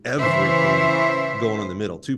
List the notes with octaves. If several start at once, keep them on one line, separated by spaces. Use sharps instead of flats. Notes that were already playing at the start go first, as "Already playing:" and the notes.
C#3 E3 C5 E5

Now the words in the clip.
everything going on in the middle two